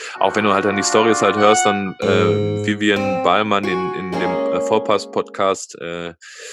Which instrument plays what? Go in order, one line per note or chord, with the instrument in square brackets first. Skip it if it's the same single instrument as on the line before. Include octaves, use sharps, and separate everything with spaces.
[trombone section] C2 A2 F3 [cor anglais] F#4
[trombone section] G3 D4 [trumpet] F4
[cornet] F#5
[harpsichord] G#2
[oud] C4
[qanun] F#4 G#5
G#3 A#3 C#4 G#4